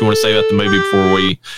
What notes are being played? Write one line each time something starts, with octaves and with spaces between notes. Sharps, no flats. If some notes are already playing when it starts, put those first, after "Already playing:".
Already playing: A4
G4